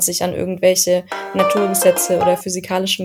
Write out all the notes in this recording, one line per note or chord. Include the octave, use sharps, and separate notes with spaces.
G3
D5
F4
C5
F4
G#4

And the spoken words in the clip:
sich an irgendwelche Naturgesetze oder physikalischen